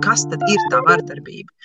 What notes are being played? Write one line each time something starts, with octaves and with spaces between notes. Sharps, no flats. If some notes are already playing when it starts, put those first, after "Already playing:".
Already playing: D3
F4
F4 F5
A5
D3
C5
F4 A4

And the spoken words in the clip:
Kas tad ir tā vardarbība?